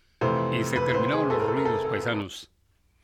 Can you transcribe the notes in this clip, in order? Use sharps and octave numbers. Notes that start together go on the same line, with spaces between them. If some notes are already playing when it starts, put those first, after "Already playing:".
F2 C3 E3 A3 C5
B4
B4
C5
G#4
A4
A#4
A4
A#4
A4
A4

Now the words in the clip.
y se terminaron los ruidos paisanos.